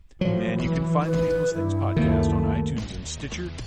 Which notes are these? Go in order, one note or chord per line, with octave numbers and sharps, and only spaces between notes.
A2 F3 F#3
E3
B4
G2 E4
C#2 F#2 D#3 A3 A#3